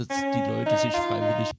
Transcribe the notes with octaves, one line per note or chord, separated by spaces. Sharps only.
C#4
D#4
F4
D#4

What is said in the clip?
dass die Leute sich freiwillig